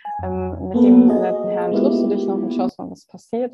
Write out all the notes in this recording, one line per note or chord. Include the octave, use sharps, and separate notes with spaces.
G#5
F2
A#3 B3 A4 B4
F#4 G#4 D#5
G#3 A#3 B3 E4 F4 G4